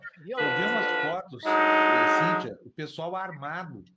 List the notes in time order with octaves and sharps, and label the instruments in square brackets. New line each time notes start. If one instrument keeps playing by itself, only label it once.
[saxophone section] D3 F3 B4
[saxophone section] D2 F#3 G#3 [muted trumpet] D#4